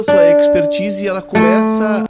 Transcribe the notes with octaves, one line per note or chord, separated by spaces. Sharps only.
D4
A3